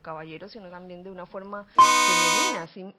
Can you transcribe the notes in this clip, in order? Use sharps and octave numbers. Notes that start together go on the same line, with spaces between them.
B3 D#4 C6